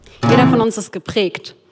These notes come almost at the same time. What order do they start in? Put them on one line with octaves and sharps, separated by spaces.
A#2 C#3 E3 C4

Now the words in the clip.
Jeder von uns ist geprägt.